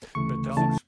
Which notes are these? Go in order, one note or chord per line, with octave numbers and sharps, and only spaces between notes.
D2 C#3 E3 A3 C#6
C#3 E3 A3 A5